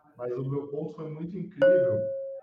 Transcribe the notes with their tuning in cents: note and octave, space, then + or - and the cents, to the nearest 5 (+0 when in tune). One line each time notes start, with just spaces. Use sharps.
C#5 -40